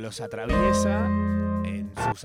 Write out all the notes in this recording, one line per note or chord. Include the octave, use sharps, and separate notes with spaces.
A#4
F2 G#3 C5 D5 D#5
D1 A#2 A5